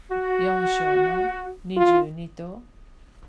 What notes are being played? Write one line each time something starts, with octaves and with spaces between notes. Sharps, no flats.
F#4
F4